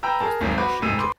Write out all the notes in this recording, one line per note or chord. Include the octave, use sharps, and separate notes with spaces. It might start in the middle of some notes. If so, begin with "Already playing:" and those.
B4 G5 A#5 E6
G#4 A#4 A5
G#1 G#2 F#3
F#4 B4 D6
F1 G#2 E6 D#7
B4 C6 D6